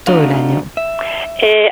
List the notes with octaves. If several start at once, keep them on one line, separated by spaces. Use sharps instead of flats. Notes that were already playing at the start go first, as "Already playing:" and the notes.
A3 D4 D#4 F#4 F5
E5